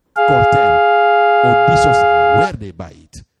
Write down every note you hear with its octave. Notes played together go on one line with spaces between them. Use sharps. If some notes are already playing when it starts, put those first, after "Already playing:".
G#4 F5